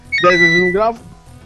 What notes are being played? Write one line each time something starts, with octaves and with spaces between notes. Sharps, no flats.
C#7
A#6
D#6
B6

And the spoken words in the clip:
Dez vezes eu não gravo,